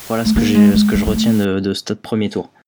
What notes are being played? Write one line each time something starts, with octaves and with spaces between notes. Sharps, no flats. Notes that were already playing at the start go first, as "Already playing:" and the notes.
A3
A#3
G#3
G#3
G#3
G#3
A3